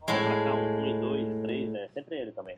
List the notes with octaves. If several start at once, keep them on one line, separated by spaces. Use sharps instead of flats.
A2 G#3